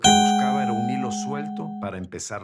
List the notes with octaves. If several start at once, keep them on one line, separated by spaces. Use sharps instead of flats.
G#3 F#5 G5